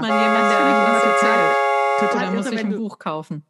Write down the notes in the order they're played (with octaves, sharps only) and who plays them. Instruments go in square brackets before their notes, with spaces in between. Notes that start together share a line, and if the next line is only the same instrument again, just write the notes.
[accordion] G#4 C#5 F5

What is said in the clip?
Braucht man jemanden, der einem das erzählt total, total Oder muss ich ein Buch kaufen?